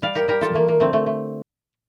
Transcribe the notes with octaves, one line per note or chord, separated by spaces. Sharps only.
G3 D5 F5
G4 A#4
G3 G4 A#4
F4 A4
A3 A#3
A#3
D3 A3 C4
A3
A3